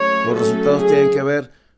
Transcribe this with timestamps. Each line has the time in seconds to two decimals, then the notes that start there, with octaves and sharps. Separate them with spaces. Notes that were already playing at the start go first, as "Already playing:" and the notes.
Already playing: F#3 A3 C#4 C#5
0.34 A4
0.77 G#4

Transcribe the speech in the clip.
Los resultados tienen que ver